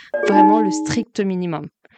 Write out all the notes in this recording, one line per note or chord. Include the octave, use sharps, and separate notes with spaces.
D5
G#4
D#4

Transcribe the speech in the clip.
vraiment le strict minimum.